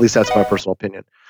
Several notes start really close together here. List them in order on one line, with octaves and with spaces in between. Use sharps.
B4 D#5 F#5